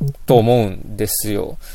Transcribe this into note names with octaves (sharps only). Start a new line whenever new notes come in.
C#3
C#3